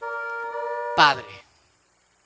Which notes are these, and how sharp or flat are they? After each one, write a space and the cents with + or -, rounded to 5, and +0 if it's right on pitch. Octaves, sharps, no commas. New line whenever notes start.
A#4 +0 D5 -30
A#4 +45 D5 +0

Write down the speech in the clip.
padre.